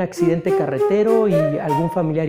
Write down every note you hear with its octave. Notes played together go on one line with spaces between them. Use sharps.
F4
G4
G#4
G4
D5
D#5
A#5